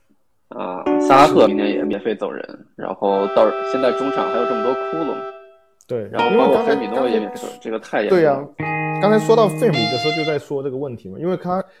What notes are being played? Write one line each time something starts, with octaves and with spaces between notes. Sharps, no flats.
D4 F#4
G4 E5
B3 A#4 A#5 D#7 G7
D#3 G#4
F5